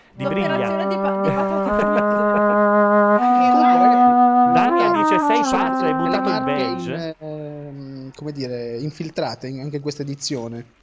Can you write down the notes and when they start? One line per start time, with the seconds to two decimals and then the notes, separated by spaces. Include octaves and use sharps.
0.14 G3
1.67 G#3
3.19 B3
4.70 F4
4.96 D#4
5.21 D4
5.46 C4